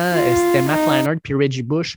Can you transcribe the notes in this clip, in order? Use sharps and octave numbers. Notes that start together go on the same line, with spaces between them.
F4
D#4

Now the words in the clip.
euh, c'était Matt Leinart puis Reggie Bush.